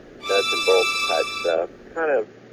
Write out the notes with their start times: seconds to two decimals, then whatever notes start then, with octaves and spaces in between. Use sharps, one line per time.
0.23 D6 E6